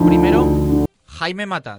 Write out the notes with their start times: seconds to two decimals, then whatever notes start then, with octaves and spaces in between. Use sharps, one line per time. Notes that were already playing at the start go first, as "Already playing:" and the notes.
Already playing: D2 D3 F3 D#4
0.30 D2
0.69 D3